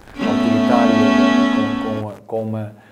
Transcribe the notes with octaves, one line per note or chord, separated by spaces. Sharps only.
A3 B3 C#4